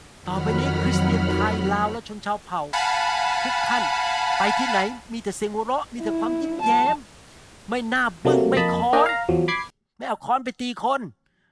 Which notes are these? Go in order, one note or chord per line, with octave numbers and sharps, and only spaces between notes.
F2 D#3 F#3 F#5 B5 F6
F5 F#5 G#5 A5 B5
E4
A5
C3 F#3 A3 A#3
F2 A#3 D#5 A5 B5
A#3 D4 D#5 G5
F5 A#5
E2 F3 F#3
B5 D6 G#6 C7